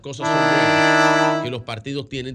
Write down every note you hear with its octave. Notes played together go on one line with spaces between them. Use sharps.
D#3 D4 E4